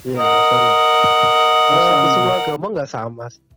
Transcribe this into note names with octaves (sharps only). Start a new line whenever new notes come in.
A#4 D#5 F#5